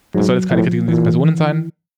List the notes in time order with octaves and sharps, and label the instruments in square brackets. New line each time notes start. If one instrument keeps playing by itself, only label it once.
[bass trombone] G#2 [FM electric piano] F#3
[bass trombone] A2 [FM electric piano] F3
[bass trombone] A#2 [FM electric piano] E3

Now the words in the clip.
Das soll jetzt keine Kritik an diesen Personen sein,